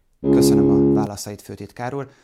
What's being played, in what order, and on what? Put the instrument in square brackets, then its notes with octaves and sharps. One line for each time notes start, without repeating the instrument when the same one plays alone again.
[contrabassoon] C#2